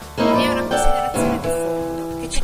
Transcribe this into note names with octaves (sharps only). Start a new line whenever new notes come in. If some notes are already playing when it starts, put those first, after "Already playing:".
G#3 A#3 C#4 D#4 E4
G#2 F3 D5
A4 D5 F#5 G5
D#2 G#2 C#3 E3
E3